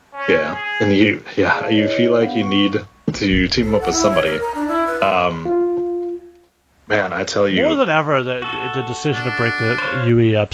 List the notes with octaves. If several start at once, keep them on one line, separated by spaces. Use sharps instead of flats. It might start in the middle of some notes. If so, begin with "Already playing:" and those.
C#4
G#4
G#4 F5 A5
E4 B4 C#5 D#5
B3 D4 G4 F5 F#5
C#6
A4
F#5
E4
C#5
A#4
A#5
D4
E4
B4
C6
F4
F#4 A4
D4
C5 C#5 F5